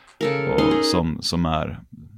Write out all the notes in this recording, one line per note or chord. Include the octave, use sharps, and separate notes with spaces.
C#3 A4 A#4
C#4 D#4 D#5 C6
G#4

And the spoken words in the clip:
och som, som, är,